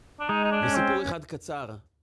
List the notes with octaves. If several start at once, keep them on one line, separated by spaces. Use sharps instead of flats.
D4
G#3 D#4
D#4
D4
C#4
C4